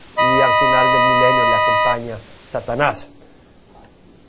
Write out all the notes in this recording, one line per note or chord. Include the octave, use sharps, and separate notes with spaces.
D#5 B5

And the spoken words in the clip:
y al final del milenio le acompaña Satanás.